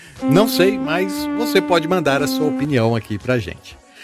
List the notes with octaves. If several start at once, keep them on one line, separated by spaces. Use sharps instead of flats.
C4
C4
D4
C4